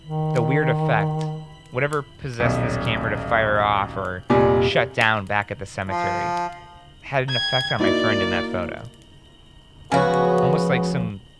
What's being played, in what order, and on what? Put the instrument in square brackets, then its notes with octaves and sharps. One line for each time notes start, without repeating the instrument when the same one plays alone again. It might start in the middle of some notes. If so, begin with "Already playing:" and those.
[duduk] D#3
[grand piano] D#1 B1
F1 A#2 G3 D5 G#5
[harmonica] F3
[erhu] G#6
[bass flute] A#3 [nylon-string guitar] D#4 E4 F#4 [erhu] D5
[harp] C#2 F3 [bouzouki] C#3 F#4 [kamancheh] B3 [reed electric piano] C#5 F5 G#5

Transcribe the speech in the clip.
the weird effect, whatever possessed this camera to fire off or shut down back at the cemetery, had an effect on my friend in that photo. Almost like some